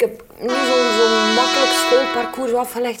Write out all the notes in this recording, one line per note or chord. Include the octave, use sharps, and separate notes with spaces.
E4 F#4